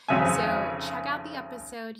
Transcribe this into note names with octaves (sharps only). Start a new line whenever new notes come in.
G#1 F2 C#3 E5 G#5